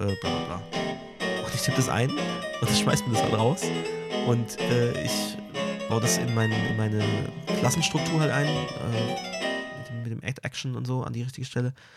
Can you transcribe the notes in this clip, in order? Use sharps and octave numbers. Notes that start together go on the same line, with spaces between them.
A#4
E2 B2 G3 B3 D5
F2 C3 D#3 G3 A#3
A2 F#3 A#3 C#4 D#5
D#5
D5
D#5
E2 C3 E3 D5
D5
G#2 F3 A#3 C#4 C#5
D5
D#5
D5
G#2 D#3 G#3 C4
B4
C3 D#3 F#3 A#3 C#4 G4
G#4
E2 B2 G#3 A4
G#4
A4
B2 G#3 B3
C#3 F3 A#3 C#4 A4
A#4
D5
D#5
G#2 D#3 G#3 B3
C#3 F3 G#3 C#4 C#5
C#5
C#5
D5
F2 C3 F3 A3 D#5
F5
A#5
F2 D3 F#3 A#3
E2 C3 E3 G3 A#3
F#2 D3 F3 G#3 C6
B5
G#5
G5
E2 C3 E3 F#5
E5
D#5
D#5
C#3 F#3 B3 D5
C#5
D5
A2 F#3 B3
G5
F#5
F5
E5
A#2 G3 C4 D#5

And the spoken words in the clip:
bla bla bla. Und ich tippe das ein und das schmeißt mir das halt raus. Und ich baue das in, mein, in meine Klassenstruktur halt ein, äh, mit dem, mit dem Act Action und so an die richtige Stelle.